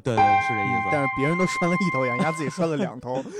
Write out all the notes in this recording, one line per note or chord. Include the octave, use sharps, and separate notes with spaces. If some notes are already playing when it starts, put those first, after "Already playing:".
G5 C6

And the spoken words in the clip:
对对是这意思。嗯但是别人都拴了一头羊，丫自己拴了两头，